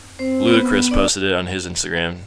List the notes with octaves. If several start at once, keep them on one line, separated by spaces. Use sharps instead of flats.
C4 C5
B3 B4
D4 D5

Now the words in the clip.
Ludacris posted it on his Instagram.